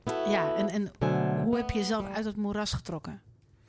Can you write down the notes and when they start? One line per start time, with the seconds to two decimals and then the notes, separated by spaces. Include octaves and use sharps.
0.07 B3 E4 F#4 A4
1.01 B2 D3 F#3 A3 C5 G#5
1.53 B3
2.00 G3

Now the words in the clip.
ja, en, en hoe heb je jezelf uit het moeras getrokken?